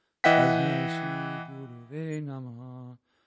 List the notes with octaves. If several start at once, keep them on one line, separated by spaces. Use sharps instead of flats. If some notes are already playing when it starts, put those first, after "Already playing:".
E3 D#5 E5 F#5 G5 B6